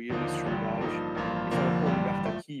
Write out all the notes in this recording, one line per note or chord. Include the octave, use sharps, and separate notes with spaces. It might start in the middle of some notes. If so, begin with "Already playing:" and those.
D#2 D3 F3 A#3 D#4
A1 G2 D3 G3
G2 F3 A#3 D#4 A4
A1 G2 F3 A#3 F4
F1 F2 D3 F3 A#3
A1 G2 D3 G3
F3 A3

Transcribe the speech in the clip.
ia nesses lugares e falava, pô, o lugar tá aqui,